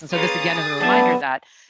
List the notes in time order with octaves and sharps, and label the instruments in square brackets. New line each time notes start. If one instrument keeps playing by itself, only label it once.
[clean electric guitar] A#3 C#4 F4 [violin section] G#4 D#6 A6 [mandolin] B4
[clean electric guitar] F#2 G3 E5 [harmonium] B3 [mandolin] D4 A5